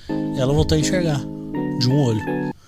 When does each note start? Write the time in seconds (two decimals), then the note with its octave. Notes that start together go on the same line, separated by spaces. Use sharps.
0.09 D#3 G#3 C4 D#4 A5
0.82 D#3 G#3 C4 D#4
1.54 D3 F#3 B3 A#5
1.90 A5
2.21 A5
2.27 D3 F#3 B3 G#5